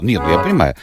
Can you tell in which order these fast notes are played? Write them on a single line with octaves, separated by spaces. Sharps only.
B3 G#4 C#4 B4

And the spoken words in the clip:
Нет, ну я Латвии. понимаю.